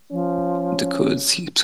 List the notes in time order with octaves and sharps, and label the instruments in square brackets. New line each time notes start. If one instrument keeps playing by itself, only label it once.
[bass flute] F3 [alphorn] C#4